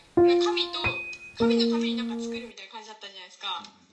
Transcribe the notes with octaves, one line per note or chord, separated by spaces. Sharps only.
F4
D#7
A#3